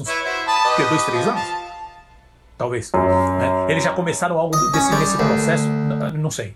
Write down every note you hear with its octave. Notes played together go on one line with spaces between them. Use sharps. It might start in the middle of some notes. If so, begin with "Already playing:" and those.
E4 B4 C#5
E4 F#4 C5
A5 B5 D#6
G4 B4 D#5
F3
F4 A5
F#2
D#5
C#4
G3
D2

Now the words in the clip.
uns. Que, dois, três anos? Talvez. Né? Eles já começaram algo desse, nesse processo? Não sei.